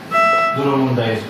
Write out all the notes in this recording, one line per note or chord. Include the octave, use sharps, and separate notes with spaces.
E5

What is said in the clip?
durumundayız.